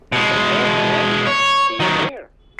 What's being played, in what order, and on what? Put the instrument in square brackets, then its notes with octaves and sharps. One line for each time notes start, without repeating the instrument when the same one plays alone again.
[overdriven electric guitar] B2 G#3
C#5
D#3 F#3